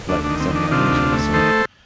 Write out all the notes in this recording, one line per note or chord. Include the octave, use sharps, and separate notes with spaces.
D2 D4
D4
D#3
C4
D#3
D4
C3 D4 F4
D2
A3
D#3 A4 C5